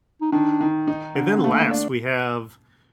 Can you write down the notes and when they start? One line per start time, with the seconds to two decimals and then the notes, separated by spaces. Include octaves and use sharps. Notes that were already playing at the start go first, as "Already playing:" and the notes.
0.22 D#4
0.32 D#3 D4
0.61 D#3
0.87 D#4
1.15 D3
1.37 C4
1.43 A3 A#3
1.71 D4